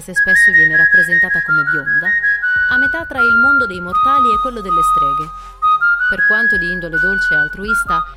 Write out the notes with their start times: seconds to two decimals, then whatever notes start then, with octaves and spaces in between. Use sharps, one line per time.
0.16 G#6
0.28 G#6
0.35 A#6
0.54 A#6
0.73 G#6
0.91 G#6
1.11 A#6
1.29 G#6
1.48 F6
1.67 F#6
1.86 G#6
2.05 A#6
2.23 G#6
2.42 F#6
3.18 F6
3.93 D#6
4.68 D#6
5.62 D#6
5.81 F6
5.99 F#6
6.18 G#6
6.94 F#6
7.68 F6
7.88 D#6